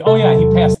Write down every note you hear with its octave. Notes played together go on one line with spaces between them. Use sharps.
C3 A4
F#3
E2
F#3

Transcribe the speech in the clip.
"Oh yeah, he passed